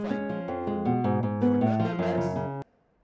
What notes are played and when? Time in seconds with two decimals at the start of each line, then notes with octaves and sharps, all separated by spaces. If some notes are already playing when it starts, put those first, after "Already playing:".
Already playing: G#3
0.10 C#4
0.29 F3
0.48 F2
0.67 G#3
0.85 B2
1.04 G#2
1.23 G#2
1.41 B3
1.61 A2
1.80 F3
1.99 F#2
2.17 C#3
2.36 C#3